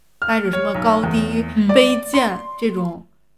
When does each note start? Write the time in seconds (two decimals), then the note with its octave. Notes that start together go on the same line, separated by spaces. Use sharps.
0.22 F6
0.53 C#5
0.74 B1
1.03 E2
1.69 D5
2.14 C6